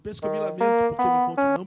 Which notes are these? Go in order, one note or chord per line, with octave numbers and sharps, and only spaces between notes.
D#3
A#3
B3
C#4